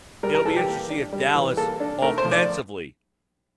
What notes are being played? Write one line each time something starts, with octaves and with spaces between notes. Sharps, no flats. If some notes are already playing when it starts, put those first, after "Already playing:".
G3 A#4
A#4
E3 A4
G4
A#3
D4
G3
E3
A#3 A4
D4
A3 A#4
C5
F3
D5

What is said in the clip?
it'll be interesting if Dallas offensively